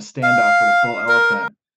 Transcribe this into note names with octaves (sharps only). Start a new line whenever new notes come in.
F5
A#4